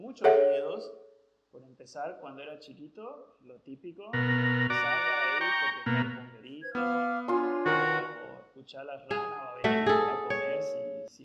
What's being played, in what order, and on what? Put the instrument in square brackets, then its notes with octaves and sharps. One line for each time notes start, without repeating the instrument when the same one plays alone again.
[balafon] G#4 A4 C#5 E5 F#5
[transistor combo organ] B2 A#4
F#4 D5 A#5 D6
G5 A#5 C#6
B2 A#3
[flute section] B4 C5 G#6
[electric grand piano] B3 [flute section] F5 D6 F6
[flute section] D4 C#5 G#5 [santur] F4 C6
[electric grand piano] D#3 A#4 [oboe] F#4
[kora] G#4
A3 F#4 E5
G#4 A4
C#5